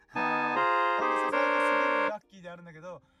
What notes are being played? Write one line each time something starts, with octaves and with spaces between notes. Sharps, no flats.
B3 D#4 G#5 A5
F4 G#4 C5 A#5
D#4 G4 G#4 C5
D4 A#4 C5 C#5